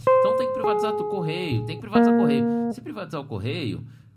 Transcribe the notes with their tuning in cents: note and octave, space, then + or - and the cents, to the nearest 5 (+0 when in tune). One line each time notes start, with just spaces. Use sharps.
C5 -10
G#4 +15
A#3 +10